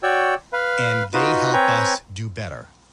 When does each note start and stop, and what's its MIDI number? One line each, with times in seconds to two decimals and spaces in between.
0.03 0.34 66
0.03 0.34 73
0.03 0.34 74
0.03 0.34 79
0.03 0.34 88
0.53 1.04 71
0.53 1.04 77
1.14 1.53 63
1.14 1.53 65
1.14 1.53 66
1.14 1.53 71
1.14 1.53 75
1.53 1.94 60
1.53 1.94 71
1.53 1.94 73
1.53 1.94 79
1.53 1.94 80
1.53 1.94 82